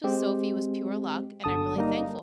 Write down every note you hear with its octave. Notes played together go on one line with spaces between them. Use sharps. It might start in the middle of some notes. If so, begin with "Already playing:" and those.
G#3 C4 G4
G1 D3 A5 D#6
G3 A#3 D#4